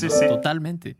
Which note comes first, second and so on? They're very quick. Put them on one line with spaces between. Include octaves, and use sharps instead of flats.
A4 D5 C4